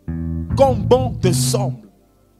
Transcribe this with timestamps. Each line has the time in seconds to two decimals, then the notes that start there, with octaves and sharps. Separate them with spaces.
0.08 E2
0.50 A#1 D#2 A2
1.23 C3 B3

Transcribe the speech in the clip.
comme bon te semble,